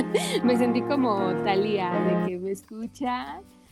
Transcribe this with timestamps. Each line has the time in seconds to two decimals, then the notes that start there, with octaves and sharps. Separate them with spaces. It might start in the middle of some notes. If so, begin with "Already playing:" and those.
Already playing: F3 G#3 D#4
0.43 A#2 F#3 C#4 F4
1.17 D#3 A#3 F4
1.91 F3 G#3 D#4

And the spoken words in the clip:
me sentí como Talía, de que me escuchan,